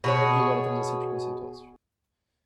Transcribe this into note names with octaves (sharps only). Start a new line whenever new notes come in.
B2 G#4 C#5